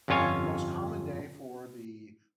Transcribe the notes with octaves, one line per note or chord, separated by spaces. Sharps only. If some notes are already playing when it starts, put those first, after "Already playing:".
G1 F2 C#4 F4 C#5 G#5